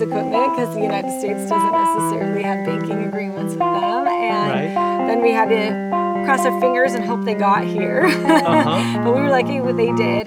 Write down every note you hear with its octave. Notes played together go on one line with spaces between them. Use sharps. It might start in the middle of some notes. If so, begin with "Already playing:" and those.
Already playing: E3
C4
E4
E3
C4
C4
G3
E4
E4
E3
G3
G3
E3
G3
G3
E3
F4
F4
F4
G3
G3
F4
C4
C4
G3
G3
F4
G3
F4
F4
G3
G3
G#3
F3
G#3
F3
C#4
A#2
A#2
G#3
F3
A#2
F3
A#2